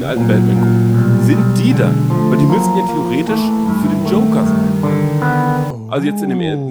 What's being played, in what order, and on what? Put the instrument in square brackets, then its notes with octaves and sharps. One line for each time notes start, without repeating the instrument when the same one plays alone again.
[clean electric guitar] A#2 [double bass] F#3
[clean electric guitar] A#2
[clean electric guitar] B1 [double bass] G3
[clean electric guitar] B1
[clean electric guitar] D3 [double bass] G#3
[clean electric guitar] F3 [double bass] A3
[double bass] F#3 [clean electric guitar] A#3
[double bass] F3 [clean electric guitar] A#3
[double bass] E3 [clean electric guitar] A3
[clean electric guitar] G2 [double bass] E3
[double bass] D#3 [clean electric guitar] A3
[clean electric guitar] G2
D3
B3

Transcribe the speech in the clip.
den alten Batman gucken, sind die dann, weil die müssten ja theoretisch für den Joker sein. Also jetzt in dem, Oh.